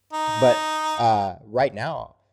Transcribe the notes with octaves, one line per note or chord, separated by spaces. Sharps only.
D#4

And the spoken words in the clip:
but uh, right now